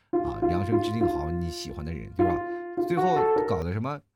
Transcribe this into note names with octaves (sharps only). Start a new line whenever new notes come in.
F4
F4
F4
F4
F4
F4
F#4
A4
A#4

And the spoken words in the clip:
啊量身制定好你喜欢的人，对吧？最后搞的什么？